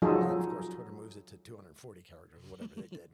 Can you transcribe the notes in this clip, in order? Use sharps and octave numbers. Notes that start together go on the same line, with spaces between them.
F3 F#3 D#4 F4 G#4 A4